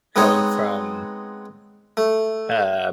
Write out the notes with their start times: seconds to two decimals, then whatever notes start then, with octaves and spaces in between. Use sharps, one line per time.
0.16 G#3 B3 C4 D#4 C#5
1.97 A3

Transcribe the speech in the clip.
going from uh,